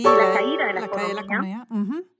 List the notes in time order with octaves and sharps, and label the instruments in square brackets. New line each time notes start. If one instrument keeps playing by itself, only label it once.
[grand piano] G4 A4 C#5 D5 C#6 E6